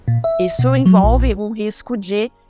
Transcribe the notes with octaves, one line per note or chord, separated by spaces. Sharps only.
A#2
E5
B2
F#3
A#1